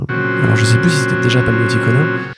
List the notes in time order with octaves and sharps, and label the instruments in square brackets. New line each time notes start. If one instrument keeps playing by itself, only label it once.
[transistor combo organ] A#2 C#3 F#3 C4 F#4